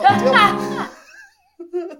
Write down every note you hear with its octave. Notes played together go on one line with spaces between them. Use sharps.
C#3 G3 G#3 F4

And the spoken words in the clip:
diolch.